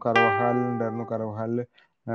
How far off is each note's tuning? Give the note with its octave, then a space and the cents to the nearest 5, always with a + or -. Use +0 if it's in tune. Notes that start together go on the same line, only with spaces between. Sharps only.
G4 +10